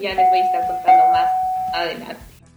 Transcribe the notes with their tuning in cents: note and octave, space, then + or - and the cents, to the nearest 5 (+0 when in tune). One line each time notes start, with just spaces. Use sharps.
F#5 -5
F#5 +15